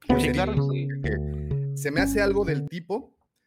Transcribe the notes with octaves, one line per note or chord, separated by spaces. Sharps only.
D2 B3
C#3
D2
C#3
G1 C#4
D3